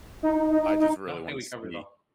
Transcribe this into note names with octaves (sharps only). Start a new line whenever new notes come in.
D#4
D#4
D#4